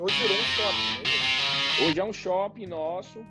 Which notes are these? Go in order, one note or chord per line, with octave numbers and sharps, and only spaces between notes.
C#3
C#3
C3
A#2
A2
C3
C3
C#3
C#3
D#3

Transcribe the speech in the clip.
Hoje virou um shopping, não é isso? Hoje é um shopping nosso.